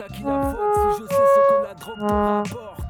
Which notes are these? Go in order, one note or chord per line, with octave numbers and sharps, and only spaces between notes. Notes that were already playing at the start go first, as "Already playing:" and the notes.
C#4
G#4
C#5
G#3